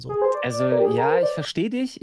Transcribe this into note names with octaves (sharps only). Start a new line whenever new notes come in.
G#4
C5
D5
D5
D5
A#4
G4
G#4
A#4
C5
D5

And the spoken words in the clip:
so. Also ja, ich verstehe dich.